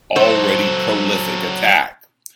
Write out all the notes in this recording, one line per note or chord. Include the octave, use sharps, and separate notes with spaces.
F#3 A4 C5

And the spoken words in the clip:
already prolific attack.